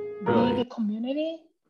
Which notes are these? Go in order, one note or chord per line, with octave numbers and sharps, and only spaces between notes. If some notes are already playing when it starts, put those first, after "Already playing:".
Already playing: G#4
C#2 B2 G#3 A#4
B4